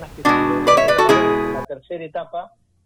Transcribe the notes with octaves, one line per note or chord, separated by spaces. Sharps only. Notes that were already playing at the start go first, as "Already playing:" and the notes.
B2 G#3 D4 F#4
B4 D5
C#5 E5
B4 D5
F#4 A4
B2 G#3 E4 G#4